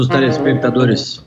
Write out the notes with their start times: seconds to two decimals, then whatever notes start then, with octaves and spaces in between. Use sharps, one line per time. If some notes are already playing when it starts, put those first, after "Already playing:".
0.10 F3
0.28 D#3
0.37 C#3
0.44 D#3
0.62 D#3
0.79 C#3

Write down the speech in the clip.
os telespectadores.